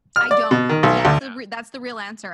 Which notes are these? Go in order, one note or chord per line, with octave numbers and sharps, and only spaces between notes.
F6
D5
B2
D#3
B1
D2